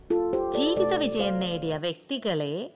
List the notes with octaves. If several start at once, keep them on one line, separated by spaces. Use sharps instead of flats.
F4 A4
G4 C5
A4 D5
C3 A3 A4 D5
C5 F5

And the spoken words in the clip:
ജീവിത വിജയം നേടിയ വ്യക്തികളെ